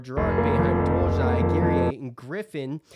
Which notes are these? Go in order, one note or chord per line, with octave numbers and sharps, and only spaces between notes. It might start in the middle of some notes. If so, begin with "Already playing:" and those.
F1
A#3
F3
F2
F1
A#3
F3
F2